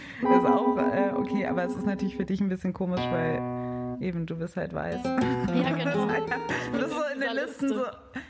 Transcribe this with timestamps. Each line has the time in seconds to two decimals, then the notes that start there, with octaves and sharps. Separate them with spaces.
0.23 B3 C4 G#4 G5 B5
2.97 B2
4.92 B3
5.04 C4
5.21 B2
5.48 F3
5.64 E3
5.94 G#3
6.09 A4
6.27 A#4
6.49 B2
6.76 D3